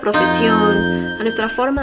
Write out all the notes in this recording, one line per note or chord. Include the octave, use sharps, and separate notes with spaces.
F2 D#4 F4 G6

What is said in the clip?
profesión, a nuestra forma